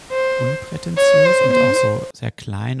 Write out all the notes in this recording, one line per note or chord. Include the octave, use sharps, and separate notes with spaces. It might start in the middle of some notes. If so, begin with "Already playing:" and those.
C5
C#5
C5
C5